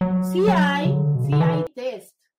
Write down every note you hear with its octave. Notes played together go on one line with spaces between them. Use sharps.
F#3
F#3
C#3
D3
B2
C#3
D3
E3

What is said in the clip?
Sí hay, sí hay test,